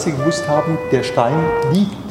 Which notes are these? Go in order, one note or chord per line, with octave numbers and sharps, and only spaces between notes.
D5
B4
A#4